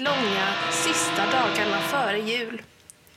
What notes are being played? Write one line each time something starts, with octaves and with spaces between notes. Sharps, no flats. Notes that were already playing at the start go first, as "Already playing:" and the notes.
E3 F4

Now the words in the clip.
långa sista dagarna före jul.